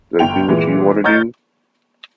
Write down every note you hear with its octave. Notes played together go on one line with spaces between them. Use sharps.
G1 G5 F7
A#2 E3 G#3
C#5 D#5 A#5 F6 G6 A6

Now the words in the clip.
Like do what you want to do.